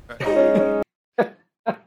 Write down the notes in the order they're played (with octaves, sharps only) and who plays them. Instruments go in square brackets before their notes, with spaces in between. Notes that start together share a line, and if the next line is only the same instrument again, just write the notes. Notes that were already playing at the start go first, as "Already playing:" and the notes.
[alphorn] G#3 [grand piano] D#4
[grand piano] C#4
C#4